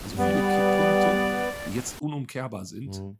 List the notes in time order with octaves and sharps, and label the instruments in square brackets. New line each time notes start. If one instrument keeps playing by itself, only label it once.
[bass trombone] G3 [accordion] B3 [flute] D5